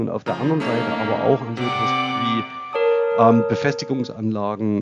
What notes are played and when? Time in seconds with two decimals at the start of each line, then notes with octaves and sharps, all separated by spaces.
0.26 C#3 F3 A#5
0.60 A3 A#3 C#4 D#4
1.57 C3 C4 D5 F#5 D6
2.73 A#4 C#5 A5 D#6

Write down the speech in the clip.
und auf der anderen Seite aber auch an so etwas wie ähm, Befestigungsanlagen